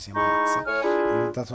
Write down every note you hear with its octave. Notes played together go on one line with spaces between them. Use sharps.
G#3 D#4 E4 C#6
A2 C#5 G#5 F6
D4 E4 F4 G#4